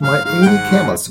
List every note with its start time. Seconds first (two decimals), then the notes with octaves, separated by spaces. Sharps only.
0.03 G#2 F5
0.24 D#3 G#3 F5
0.42 G5
0.46 G#2 F#5
0.69 D#3 G#3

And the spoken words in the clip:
my eighty camels